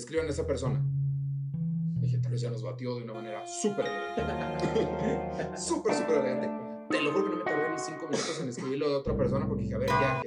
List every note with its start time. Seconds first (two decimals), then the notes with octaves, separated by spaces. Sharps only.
0.17 E1
0.65 C#3
1.54 E3
1.96 B2
3.15 F4
3.82 G#4 A#6
4.19 D#2 D#3 F3 F#3
5.89 A3 D4
6.90 D#4 A4 C6
7.46 F4 F#4 D#5 F#5
9.07 C2 A2
9.88 C3 B4